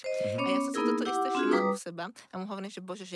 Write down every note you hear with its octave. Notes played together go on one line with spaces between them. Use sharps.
C5 D#5
B3 C#4 C#5 D6
A#3 B3 D#4 E4 G#4 A#4
E4 G4 F#5 D6
C4 D4 F4 F#4 G#4
G3 B4 A#5 D6 D#6